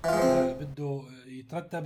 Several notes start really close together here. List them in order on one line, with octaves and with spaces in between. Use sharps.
E3 F4 G#3 F3 C4